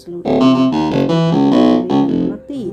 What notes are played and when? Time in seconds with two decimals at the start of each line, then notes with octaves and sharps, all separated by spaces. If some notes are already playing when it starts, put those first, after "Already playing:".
0.25 D1
0.40 C3
0.54 C3
0.72 D#2
0.91 F#1
1.09 E3
1.32 C#2
1.51 B1
1.89 C#2
2.07 F1